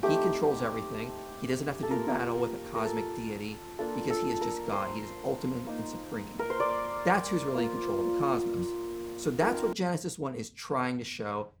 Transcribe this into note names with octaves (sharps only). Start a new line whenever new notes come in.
A3 C4 D#4 G4
A4
A#3 F4 A#4
A#4
A4
A#3 D4 F4 A4
A4
A#4
C5
A#3 D#4
A#4
C5
D5
A#3 F4
F3 C4 D#4 A#4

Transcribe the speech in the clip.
He controls everything. He doesn't have to do battle with a cosmic deity because he is just God. He is ultimate and supreme. That's who's really in control of the cosmos. So that's what Genesis 1 is trying to show.